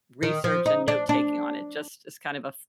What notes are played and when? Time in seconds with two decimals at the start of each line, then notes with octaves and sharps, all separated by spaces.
0.23 D#3
0.44 F3
0.66 D#4
0.88 D4
1.09 D4